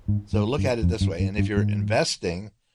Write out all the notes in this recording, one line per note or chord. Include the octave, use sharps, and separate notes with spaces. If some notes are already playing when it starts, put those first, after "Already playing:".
G#2
G#2
G2
F2
G2
G2
G2
G#2